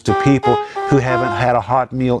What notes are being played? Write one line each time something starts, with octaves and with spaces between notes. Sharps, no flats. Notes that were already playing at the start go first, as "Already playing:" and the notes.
G4
G#4
G4
F4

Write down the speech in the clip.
to people who haven't had a hot meal